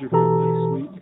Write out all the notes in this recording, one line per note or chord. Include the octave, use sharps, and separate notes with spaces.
B2 E3 G4 A4 A#5